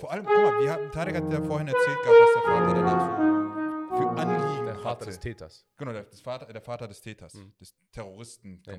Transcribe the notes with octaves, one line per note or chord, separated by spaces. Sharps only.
G#4
F2 D#3
B4
A#4
F#1 F2 F3 G#4
F#4
D#4
D#4
B1 A#2 F3 F#4
G#4